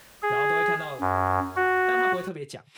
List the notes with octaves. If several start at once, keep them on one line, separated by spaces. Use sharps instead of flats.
G#4
F#2
F#4